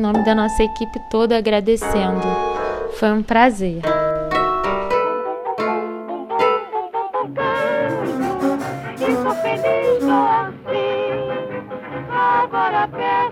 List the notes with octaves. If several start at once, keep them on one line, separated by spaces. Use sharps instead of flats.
A5
F#2 C#3 F#3 G#3 A4 A#4 F#5
F#4 G#5
D#2 E3 F3
D#3 E4
F#4 E5
G3 A#4
A4 B4
A3 F4
A4 B4 F5
D5
E4
C4
G5
C#4
F5
C4
B3
E5
E5
B4
C#4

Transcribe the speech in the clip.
nome da nossa equipe toda agradecendo. Foi um prazer. Agora